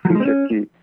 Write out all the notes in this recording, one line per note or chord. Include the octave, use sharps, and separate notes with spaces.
F#3
F3
G#3
C4
C#4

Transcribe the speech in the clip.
Fischer, que